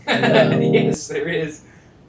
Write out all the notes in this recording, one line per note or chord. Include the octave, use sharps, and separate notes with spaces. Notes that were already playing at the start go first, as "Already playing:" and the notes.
C3 D#3 G3 A#3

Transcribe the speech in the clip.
yes, there is.